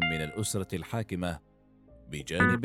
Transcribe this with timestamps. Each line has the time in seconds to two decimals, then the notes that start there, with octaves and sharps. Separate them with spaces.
0.02 F5
2.40 G2 F#3 B3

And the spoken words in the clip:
من الأسرة الحاكمة بجانب